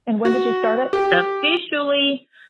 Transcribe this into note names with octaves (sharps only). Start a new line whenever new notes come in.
F#4
G4